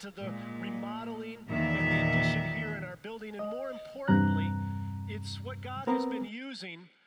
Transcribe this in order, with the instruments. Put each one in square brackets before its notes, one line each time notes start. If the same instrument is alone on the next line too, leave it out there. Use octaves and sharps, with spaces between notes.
[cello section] A#2 G#3
E2 A#2 D#3 E5
[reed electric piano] D#5
E2 G2 C3 A#5 F#6
B3 C4 A#4 A#5